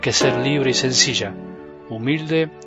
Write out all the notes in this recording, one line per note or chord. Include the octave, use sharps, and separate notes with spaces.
F#3 A3 C#4 D#4 F#4 C5